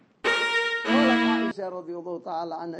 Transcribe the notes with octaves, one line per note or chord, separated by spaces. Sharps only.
A#4
A#3 E4